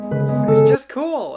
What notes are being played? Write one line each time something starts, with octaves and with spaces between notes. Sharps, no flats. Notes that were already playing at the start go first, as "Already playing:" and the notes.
Already playing: G#3 B3
C#3 B4
G#3 B3
C#3 A4